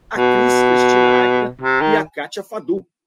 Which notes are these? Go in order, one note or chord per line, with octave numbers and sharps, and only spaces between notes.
B2
C3
D#3